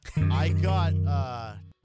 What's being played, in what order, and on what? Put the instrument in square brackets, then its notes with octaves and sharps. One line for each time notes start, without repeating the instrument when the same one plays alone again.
[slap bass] F#2 D#3